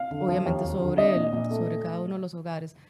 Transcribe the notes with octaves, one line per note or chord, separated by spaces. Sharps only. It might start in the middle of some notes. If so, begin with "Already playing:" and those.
Already playing: F5
D3
F3
D#2
D#2
D3
D4 D#5
A#2
A#2
A3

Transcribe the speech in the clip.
obviamente sobre, el, sobre cada uno de los hogares.